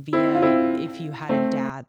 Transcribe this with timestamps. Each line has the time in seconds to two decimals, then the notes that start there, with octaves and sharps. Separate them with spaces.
0.13 C4 E4
0.35 F4
0.42 C4 E4
1.29 A3 C4